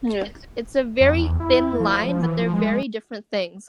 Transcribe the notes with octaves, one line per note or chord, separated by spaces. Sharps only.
F2
E2
E4
F3
F3
E3
F3
G#3